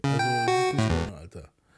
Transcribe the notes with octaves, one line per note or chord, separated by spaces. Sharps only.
C#3
G5
F#4
A2
E2